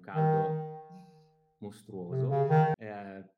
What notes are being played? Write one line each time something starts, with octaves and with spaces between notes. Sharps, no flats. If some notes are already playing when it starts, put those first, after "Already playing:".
D#3
C3
C#3
D#3